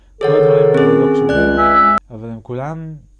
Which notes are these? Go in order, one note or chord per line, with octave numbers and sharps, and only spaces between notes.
D#3 G#4 A4 C#5 F#5
C4 C#4 G#4
C#2 D5 F#6
E5 G#5